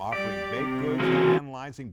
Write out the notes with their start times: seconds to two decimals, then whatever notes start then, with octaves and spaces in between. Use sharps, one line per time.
0.12 G3 G4 D5
0.53 C3
1.00 C#3 E3 G#3 A#3 C#4 F#4